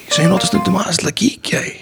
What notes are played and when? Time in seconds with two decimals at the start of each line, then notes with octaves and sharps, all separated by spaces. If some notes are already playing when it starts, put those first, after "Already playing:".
0.11 D5
0.24 D5
0.37 A#3
0.54 F4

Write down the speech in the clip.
sem ég nota stundum aðeins til að kíkja í.